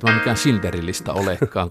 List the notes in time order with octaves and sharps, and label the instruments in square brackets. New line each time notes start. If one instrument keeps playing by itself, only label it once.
[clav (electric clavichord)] A#3 D#4 C5 D#5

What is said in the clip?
tämä mikään Schindleristä olekaan,